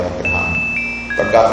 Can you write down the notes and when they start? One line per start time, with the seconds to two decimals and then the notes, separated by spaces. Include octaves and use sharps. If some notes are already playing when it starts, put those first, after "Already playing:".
0.25 E7
0.55 E7
0.76 D7
1.10 G#6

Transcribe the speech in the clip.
Abraham. Pagka